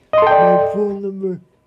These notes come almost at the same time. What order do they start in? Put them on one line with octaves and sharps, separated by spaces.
D#5 C6 A4 G5 D5